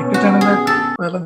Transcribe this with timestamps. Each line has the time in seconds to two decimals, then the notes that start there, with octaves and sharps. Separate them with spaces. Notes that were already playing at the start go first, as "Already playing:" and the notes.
Already playing: B2 A3 C#4
0.14 F#4
0.41 G#4
0.67 A4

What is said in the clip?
එක චැනලක් ඔයාල